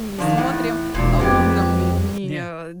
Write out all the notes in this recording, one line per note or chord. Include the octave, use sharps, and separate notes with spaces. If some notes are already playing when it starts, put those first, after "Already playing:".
D#3 F3 D4
E2 A2 F#5
E1 A#2 D4
F2 G#3 B3 G4